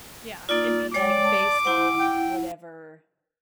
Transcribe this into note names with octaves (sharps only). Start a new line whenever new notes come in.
A#3 D#4 F4 D5
G#3 C#5 D5 G5 D6
A5
E4 C5 F#5
G5